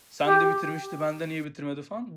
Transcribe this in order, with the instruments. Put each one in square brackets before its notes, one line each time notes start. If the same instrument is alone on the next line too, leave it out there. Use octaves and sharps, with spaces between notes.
[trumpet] G4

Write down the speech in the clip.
Sen de bitirmişti benden niye bitirmedi falan.